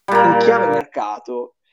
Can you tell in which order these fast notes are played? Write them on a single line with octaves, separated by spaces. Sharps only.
G3 A#2 A#3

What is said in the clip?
in chiave mercato,